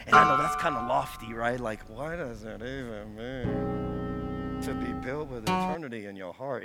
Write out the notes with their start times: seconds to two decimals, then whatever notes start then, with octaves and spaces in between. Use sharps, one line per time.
0.12 F#5 C6 D6 E6 F6
3.44 B1 F#2 B2 D#3 C4 G#4 C#5
5.47 F#3